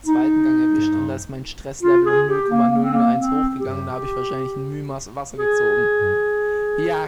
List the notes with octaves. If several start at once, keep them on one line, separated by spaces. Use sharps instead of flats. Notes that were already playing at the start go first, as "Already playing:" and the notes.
D#4
F4
G#4
G4
A#3
A#3
C4
A#3
C4
G4
G#4